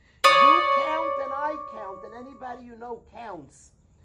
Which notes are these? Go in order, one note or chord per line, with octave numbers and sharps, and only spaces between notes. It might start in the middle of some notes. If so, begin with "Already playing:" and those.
C#5 D5 D#6